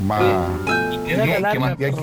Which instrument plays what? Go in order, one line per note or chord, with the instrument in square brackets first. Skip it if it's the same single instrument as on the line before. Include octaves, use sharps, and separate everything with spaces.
[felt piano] F#1 F#3 F6 [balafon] F#4 C5
[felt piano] G2 F#3
[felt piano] B2 F3 A3 [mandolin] G#5 E6 G6